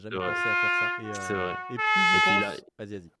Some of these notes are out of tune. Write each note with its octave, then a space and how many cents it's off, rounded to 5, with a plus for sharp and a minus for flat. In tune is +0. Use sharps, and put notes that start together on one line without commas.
F4 +15
F#4 -20
A4 -40